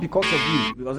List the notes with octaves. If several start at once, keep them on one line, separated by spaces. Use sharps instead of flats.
A2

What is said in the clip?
because of you, because